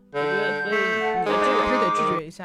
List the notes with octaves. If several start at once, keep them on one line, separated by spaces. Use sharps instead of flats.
D3 G6
A3
A4 F#5
G#3 D#4 C5 D6
D#3